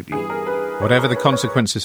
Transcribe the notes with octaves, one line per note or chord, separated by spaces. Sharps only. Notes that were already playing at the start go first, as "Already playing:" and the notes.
G2 E3 G3 B3 G#4
A#4
B4
C#5
A#4
B4
C#5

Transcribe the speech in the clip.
be. Whatever the consequences